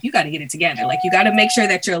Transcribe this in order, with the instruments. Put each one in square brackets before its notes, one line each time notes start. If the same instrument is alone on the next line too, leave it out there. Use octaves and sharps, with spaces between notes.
[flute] F#5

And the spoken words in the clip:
you got to get it together like you got to make sure that you're a